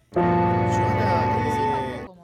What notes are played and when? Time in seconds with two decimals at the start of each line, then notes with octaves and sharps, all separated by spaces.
0.16 D2 G2 A#2 F3 B3 F#4 A5